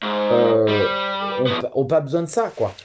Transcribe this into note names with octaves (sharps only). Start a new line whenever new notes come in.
G#2 C5
G3
B4
F3 B3